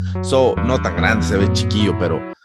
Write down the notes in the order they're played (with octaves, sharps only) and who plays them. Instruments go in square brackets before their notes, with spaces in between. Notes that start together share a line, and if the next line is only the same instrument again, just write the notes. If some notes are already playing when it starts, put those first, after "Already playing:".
Already playing: [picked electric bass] F#2
[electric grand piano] F#3
[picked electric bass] E2 [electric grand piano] G2
[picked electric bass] E2 [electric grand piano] B3
[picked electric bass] F#2
E2
[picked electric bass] F#2 A2 [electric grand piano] F#3
[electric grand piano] E4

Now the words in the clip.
So, no tan grande, se ve chiquillo, pero